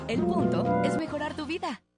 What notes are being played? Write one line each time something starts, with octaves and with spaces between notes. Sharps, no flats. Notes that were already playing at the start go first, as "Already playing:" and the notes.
F3 F#3 G#3 A3 C#4 F4
B2 F3 B3
F#3 D4 B4 F5